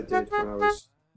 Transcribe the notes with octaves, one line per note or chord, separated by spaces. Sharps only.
F#4
G#4
G#4